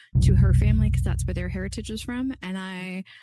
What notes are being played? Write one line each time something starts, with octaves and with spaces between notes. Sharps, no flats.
F1 B1